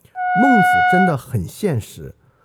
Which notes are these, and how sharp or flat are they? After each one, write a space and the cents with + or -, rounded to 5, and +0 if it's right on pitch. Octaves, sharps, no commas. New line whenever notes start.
F#5 -25